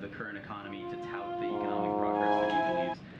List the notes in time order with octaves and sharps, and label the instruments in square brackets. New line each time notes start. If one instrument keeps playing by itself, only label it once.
[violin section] F4
[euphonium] G#2
[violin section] E4 C5 G#5